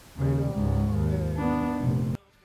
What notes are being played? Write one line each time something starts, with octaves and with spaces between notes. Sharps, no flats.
D#2 C#3
C#2 G#2
D#2
B3 D4
F1 A#2